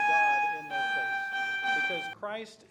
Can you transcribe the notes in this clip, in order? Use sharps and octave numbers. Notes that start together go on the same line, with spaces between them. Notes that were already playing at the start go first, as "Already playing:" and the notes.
Already playing: G#5
G5
G5
G5